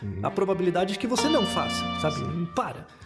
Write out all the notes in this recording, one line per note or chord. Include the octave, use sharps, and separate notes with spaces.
G3
F2 A#3 A#4 D5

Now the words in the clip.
A probabilidade é que você não faça, sabe? Para.